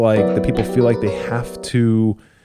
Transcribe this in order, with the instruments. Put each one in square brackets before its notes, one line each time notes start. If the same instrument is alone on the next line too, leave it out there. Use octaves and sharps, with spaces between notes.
[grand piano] F#3 B3 E4 B4 D5 [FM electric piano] F#4 A#4
[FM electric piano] F#4
G4
A#4
B4
A#4 C#5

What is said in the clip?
like that people feel like they have to